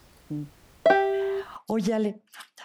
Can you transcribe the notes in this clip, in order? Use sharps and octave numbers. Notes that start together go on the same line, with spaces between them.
G4 E5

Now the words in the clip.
Mm. Oye, Ale,